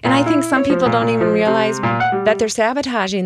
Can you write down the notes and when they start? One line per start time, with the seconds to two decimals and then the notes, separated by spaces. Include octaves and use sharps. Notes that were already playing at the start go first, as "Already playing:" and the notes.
0.05 A#2
0.26 E4
0.57 C#5
0.70 F3
0.86 A#2
1.01 A#2
1.21 F3
1.46 C3
1.83 A#2
2.00 F#5
2.12 G3